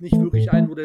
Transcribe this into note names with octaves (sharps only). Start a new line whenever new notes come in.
E3 A3
A2
E3 A3